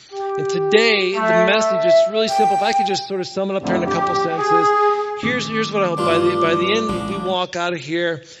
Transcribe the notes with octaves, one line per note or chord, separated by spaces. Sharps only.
G4
A3
E5
G5
F2 A2 D3
G4
G#4
D#3 A3 C4 D6
G2 D4 F4
A1 G#3 D4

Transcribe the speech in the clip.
And today, the message is really simple. If I could just sort of sum it up here in a couple sentences, here's, here's what I hope. By the, by the end, when we walk out of here,